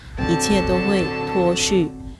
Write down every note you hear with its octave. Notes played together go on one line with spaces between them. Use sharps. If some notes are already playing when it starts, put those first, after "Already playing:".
D3 F#3 C4 D4 A4 A5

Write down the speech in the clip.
一切都会脱序。